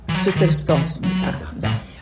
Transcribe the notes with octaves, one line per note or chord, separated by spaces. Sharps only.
E3
F#3
D#3
E3
F#3
A2